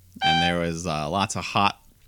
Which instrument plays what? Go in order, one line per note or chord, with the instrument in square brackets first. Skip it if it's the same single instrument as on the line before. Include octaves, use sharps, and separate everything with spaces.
[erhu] G5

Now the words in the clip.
And there was uh, lots of hot